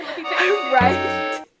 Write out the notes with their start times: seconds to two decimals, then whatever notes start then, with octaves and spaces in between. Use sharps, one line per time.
0.23 C#5 D5 F#5 A#5 D#6
0.80 F#2 D#4 A4 C#5 G5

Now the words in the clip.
Let me take let me get Right. with you.